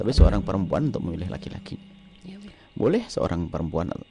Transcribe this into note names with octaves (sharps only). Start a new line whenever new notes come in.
E3 G3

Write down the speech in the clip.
tapi seorang perempuan untuk memilih laki-laki. Iya. Boleh seorang perempuan